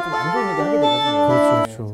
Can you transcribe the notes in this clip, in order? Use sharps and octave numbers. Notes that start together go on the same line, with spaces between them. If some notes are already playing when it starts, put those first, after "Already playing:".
Already playing: F4
A4
G4
D4
A4 A5
D4
E4